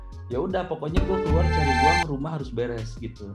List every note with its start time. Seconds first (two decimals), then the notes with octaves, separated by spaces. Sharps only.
0.96 D4 A4
1.29 D#2 G5 A5 C7